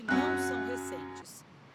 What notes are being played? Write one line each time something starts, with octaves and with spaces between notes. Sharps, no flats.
F#2 F#3 C#4 F#6